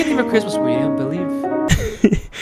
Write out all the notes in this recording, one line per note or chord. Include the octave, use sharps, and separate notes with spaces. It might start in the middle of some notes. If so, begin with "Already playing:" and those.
Already playing: C#4 D#4
A#3
G#3
D#4
C#4
C#4
F#4
D#4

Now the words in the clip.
anything for Christmas. Well, you don't believe. won't